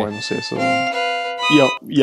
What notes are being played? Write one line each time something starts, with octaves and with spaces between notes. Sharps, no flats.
A5
C4 F5
B4 F5
B5 D#6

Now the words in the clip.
bueno, sí, eso. Y, y,